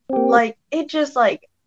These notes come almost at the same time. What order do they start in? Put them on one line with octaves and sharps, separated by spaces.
C4 G4 A#3